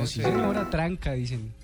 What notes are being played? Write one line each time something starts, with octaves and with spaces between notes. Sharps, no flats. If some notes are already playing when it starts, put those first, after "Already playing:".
E2 F#4
E4
E2
E4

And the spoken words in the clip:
No, sí, eh, señora, tranca, dicen.